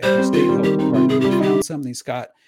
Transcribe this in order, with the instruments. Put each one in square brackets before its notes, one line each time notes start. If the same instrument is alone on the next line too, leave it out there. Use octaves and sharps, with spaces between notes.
[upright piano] G3 [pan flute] C5
[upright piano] C4
[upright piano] D#3 [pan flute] F4
[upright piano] G3
[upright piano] D#3 [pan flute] G4
[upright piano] C4 [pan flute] D#4
[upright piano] C3 [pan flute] F4
[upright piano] C3 [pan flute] G#4
[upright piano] G3 [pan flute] G4
[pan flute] F4
[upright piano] D#4 [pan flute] G4